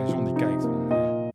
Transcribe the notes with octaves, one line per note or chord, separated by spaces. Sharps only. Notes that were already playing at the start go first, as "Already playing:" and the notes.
Already playing: C3 C4
F3
D#4
A#3
A#2 D#5